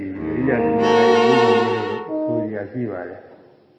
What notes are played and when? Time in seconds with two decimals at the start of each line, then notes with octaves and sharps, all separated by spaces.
0.16 D#2
0.47 A#3
0.79 F#4 A4 A#4
2.09 D#4